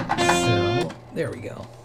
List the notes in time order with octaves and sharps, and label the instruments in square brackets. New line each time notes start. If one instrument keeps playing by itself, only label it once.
[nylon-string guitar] F2 [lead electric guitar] F4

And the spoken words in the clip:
So there we go.